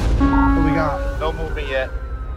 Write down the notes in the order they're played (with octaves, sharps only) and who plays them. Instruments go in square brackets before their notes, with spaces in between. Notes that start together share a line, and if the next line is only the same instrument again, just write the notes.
[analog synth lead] C#4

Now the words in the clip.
What we got? No movement yet.